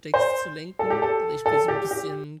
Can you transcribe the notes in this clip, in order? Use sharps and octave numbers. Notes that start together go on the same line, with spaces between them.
C5
A4
G4
A4
A4
G4
G4